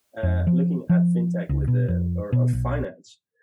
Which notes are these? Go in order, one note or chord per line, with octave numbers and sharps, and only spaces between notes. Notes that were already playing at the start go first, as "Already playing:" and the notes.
F2
F3
F3
C#2
B2
F2
B2
B1